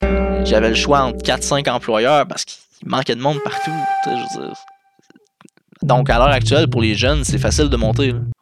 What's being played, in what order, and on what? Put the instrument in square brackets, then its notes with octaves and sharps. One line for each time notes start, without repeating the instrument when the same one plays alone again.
[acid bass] B1 [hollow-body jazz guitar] G3
[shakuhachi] G#4
G5
[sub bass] C#3
F1
A2
B2
F#2
A1
C3
D#2
A#1
A#2